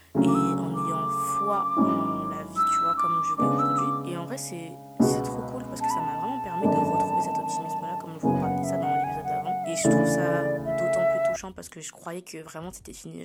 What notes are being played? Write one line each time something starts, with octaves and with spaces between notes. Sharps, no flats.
D2 C#3 F#3 C#4
D6
E6
D6
G#2 F#3 C#4 E4
E6
D6
C#3 G#3 B3 D4 D6
E6
D6
C#2 B2 G#3 B3 F#4
A5
B5
A5
G#1 F#2 D3 G#3 D4
F#1 F#2 C#3 F#3 B3 G#5
F#5
E5
F#5
G#5
F#5
F#5
E5
D2 C#3 E3 A3 E4 D5
E5